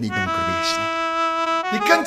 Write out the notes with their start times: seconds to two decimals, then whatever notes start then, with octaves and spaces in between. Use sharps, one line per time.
0.10 F#4
0.27 E4
1.46 E4
1.63 F#4
1.80 G#4